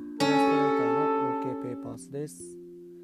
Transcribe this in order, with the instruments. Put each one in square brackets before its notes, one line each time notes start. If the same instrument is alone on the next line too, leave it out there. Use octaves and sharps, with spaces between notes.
[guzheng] C#4 [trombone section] A4